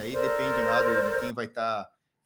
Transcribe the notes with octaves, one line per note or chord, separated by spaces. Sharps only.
A4 A#4 C5 D5